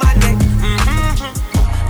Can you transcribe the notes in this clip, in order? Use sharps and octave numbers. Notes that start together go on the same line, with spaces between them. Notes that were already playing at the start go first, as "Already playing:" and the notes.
G#1 A2 G#3